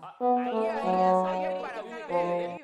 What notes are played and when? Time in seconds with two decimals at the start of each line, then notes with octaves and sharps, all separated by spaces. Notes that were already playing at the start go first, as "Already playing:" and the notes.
0.21 B3
0.52 A3
0.84 F#3
2.11 F3